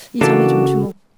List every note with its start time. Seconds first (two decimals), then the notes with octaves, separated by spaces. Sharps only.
0.21 C#3 E3 A#3 D4 F#4 A4